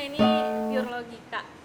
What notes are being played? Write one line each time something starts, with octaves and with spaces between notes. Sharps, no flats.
A3 D#5 E5 F#5